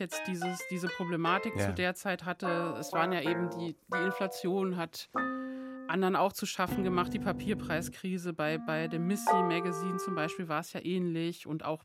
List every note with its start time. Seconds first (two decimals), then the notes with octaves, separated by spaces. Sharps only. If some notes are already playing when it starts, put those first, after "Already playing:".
0.12 D#4 D#5 F#5 G#5
0.42 F#5 C6
0.60 C5
0.87 B4 F#6
1.25 A4 C5 D#5
2.44 D4 C5 C#5 F5
2.92 F#3 B4 E5 F5
3.25 A2 F3 A#4 C5 G#5
3.92 B4 D5 F5 F#5
5.14 C4 D#6 A6
6.68 G1 C2 B3
8.44 A#3
9.27 G4 A4 F5 A5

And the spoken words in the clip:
jetzt dieses, diese Problematik Ja. zu der Zeit hatte. Es waren ja eben die, die Inflation hat anderen auch zu schaffen gemacht. Die Papierpreiskrise bei, bei dem Missy Magazine zum Beispiel war es ja ähnlich und auch